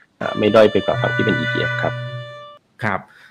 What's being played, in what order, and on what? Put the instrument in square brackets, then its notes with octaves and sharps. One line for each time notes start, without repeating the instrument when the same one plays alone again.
[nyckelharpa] D5
[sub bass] B2 [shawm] B4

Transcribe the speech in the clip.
ไม่ด้อยไปกว่าฝั่งที่เป็น ETF ครับ ครับ